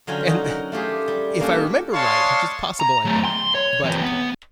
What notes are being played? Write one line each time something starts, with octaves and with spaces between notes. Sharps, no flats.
D3 F#3 C#4 F4 G5
C#4 D#4 F#4
A#4 F#5
A3 F4 G4 G#4
G3
G3 A#3 C#4 D4 G4 A4
G#3 D4 C#5 F5 A5 C6
A#5
F#3 A3
C6
C#5
E3 C4
B3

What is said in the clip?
and if I remember right, which is possible, I don't. But